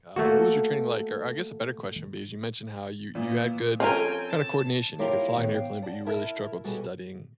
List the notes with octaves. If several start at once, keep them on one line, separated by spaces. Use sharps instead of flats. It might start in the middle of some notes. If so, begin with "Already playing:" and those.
A3 A#3 F#4
A#2 B3 E4
F3 C4 C#4 A4 A#4 G5 G#5
A5
E4 F4 G4 A#4 C#5 F5
A2 D#3 B3
F5 G5
D5 F#5 A5
E4 A#4 E5 A5
B2 G3 F#4 G#4 A4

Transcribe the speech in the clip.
Uh, what was your training like? Or I guess a better question because you mentioned how you you had good uh, kind of coordination. You could fly an airplane, but you really struggled studying.